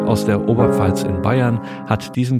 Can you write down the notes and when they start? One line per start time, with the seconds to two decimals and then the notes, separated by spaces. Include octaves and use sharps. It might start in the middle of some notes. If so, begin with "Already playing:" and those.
Already playing: G#2 D#3 G#3 C4
0.58 C3 G3 C#4 G#4